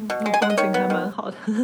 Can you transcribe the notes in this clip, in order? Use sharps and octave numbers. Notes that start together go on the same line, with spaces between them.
B2
G#3
G#5
G#3 F#5
D#5
D#3 C#5
B3
D#3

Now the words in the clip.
那风景还蛮好的，